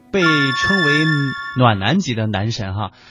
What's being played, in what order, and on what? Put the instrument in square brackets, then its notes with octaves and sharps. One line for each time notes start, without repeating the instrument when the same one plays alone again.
[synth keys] C#6 F6 [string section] A6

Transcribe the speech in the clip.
被称为暖男级的男神哈，